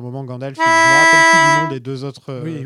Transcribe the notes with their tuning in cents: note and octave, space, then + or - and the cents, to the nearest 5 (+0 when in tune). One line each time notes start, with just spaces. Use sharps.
E4 -10